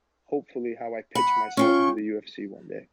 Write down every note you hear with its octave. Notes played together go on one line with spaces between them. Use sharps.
F#5 B5
C#4 F4 G5 C#6